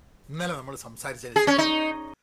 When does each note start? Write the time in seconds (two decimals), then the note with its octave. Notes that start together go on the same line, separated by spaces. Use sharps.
1.36 G#4
1.47 C#4
1.58 D#4